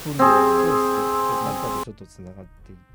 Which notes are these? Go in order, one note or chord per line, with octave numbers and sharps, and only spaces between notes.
C4 G#4